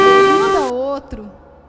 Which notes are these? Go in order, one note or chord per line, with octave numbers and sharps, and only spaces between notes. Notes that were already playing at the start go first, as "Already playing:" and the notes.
Already playing: G4